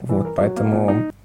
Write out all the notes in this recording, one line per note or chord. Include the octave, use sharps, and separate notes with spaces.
E3
A#4
F#3
A#3
A#2
D#4